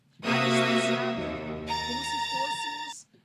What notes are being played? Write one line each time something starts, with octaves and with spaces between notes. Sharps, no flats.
C3 A#3 F#4 E5 F5 D#6
D#2
A#5 A6